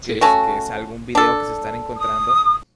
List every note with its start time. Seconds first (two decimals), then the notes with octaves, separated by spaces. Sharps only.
0.21 A3 C#4 F#4
1.15 D4 A4
1.97 D#6